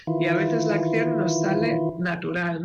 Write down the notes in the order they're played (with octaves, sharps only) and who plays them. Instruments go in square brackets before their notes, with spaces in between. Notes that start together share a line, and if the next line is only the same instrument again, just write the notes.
[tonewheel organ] D#3 E3 E4 F4